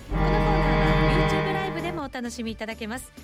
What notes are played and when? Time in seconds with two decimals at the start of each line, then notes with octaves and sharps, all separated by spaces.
0.11 F#1 D#3 G3 G#3